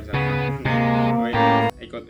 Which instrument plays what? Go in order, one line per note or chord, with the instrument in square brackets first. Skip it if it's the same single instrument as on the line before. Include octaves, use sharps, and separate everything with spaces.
[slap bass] C#3 [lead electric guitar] B3
[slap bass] C3 [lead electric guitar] G#3 [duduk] A#3
[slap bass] A2 [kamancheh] A#3 A#5 [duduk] C#4 [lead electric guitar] G4